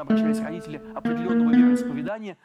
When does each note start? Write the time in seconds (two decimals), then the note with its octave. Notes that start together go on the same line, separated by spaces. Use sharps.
0.10 A3
1.05 A#3
1.29 A#3
1.53 B3